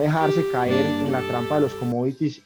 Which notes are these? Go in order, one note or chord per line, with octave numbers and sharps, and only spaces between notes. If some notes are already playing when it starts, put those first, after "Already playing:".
G4
G2 A#3 D4
G4 A4